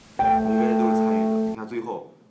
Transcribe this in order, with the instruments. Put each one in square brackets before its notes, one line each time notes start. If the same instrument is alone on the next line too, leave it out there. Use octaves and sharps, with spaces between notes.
[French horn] A3 [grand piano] G5